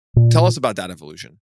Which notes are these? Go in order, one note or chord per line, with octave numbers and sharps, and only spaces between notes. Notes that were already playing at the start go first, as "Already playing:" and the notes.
A#2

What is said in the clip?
Tell us about that evolution.